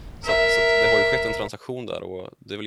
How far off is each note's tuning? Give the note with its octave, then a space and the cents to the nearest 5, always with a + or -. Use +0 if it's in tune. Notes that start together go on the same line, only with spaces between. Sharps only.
A#4 +0 E5 +0